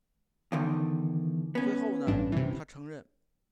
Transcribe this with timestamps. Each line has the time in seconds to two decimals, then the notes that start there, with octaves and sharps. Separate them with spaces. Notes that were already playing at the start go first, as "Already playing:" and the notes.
0.52 E2 D3 D#3
1.55 B3 C#4
2.07 A1 G2 D4
2.32 C3 E3